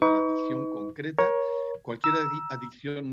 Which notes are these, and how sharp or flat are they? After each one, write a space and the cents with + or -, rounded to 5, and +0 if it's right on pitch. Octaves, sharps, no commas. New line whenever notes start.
D#4 +30 B4 +25 C#6 +35
A#4 +25 C#5 +0
A#5 +25 E6 +0